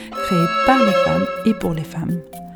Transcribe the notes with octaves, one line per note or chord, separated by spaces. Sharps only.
C#5 E6